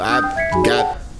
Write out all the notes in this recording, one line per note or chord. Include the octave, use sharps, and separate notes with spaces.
D4 D#6 G6
G5
E5 G#6 B6 C#7
D#4 F#4 G#4 G#5 B5
G#4 A4 D5
F#5 G5 A5